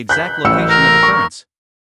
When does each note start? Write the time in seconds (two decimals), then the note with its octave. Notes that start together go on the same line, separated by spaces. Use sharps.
0.09 F#6 G6 B6
0.45 A1 E6 C#7
0.70 A#4
1.03 C#6